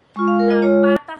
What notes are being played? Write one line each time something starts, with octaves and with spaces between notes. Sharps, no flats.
G#3 F4 C#6
F5
A#4
D#5
G#3 F4 C#5